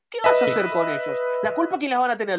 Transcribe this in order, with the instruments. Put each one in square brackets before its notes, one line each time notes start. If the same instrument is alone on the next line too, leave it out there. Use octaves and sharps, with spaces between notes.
[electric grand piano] B4 D#5 E5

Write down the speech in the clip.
¿Qué vas a hacer con ellos? ¿La culpa quién las van a tener?